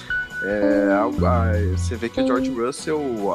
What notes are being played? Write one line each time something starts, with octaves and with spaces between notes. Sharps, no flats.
F#6
D4
F2
C4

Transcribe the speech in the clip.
É, a, a, você vê que o George Russell,